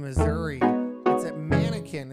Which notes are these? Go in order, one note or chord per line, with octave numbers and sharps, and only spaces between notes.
E2 D#3 A3
G#3 B3 D#4 F#4 C#5
G#3 B3 D#4 F#4 C#5
F#2 C#3 E3 G#3 C#4